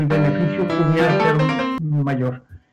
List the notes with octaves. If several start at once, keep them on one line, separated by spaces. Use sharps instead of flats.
G2 G3
E3 E4
F3 F4
G3 G4
A3 A4
C4 C5
A#3 A#4
C4 C5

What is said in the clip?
el beneficio pudiera ser mayor.